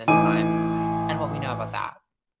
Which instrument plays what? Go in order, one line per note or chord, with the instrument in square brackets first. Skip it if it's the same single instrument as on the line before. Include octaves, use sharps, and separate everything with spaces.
[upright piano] A1 A2 D#4 G#5 D6 D#7